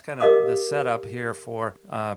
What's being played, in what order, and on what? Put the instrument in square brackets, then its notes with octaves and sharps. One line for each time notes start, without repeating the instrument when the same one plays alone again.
[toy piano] G4 A#4 D#5 F5 D6 D#6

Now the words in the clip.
kind of the setup here for uh,